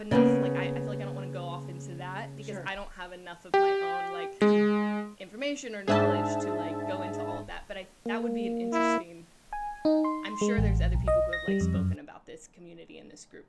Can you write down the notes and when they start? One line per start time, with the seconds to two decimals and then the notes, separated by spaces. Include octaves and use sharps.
0.11 C#3 A#3 B3 G#4
3.54 G4
4.42 G#3
5.88 G#2 D4 G#4 C5 E5 A5
8.06 A#3
8.73 E4
9.53 G#5
9.85 D#4
10.04 C6
10.41 G#3
10.58 A1
10.94 B1
11.08 D#5
11.33 A#6
11.48 G3
11.61 F2
11.74 F#2